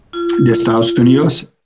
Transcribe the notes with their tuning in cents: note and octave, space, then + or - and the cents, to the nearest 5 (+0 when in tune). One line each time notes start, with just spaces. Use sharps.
F4 -35